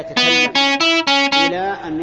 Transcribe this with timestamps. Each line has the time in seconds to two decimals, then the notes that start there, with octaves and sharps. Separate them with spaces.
0.17 B3
0.55 C#4
0.81 E4
1.07 C#4
1.32 C#4